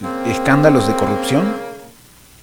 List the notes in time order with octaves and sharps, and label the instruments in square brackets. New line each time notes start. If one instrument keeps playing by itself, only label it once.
[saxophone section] C#3 A#3 [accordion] C4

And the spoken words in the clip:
escándalos de corrupción?